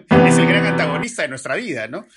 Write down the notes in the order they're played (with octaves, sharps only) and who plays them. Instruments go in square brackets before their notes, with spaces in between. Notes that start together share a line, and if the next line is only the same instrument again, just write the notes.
[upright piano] E2 C3 E3 B3